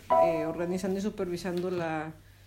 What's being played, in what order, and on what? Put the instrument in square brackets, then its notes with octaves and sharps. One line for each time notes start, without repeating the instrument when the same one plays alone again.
[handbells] E5 F#5 B5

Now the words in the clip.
eh, organizando y supervisando la,